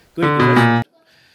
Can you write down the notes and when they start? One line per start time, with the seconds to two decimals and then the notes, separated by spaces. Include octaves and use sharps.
0.22 D3
0.40 B2
0.56 A#2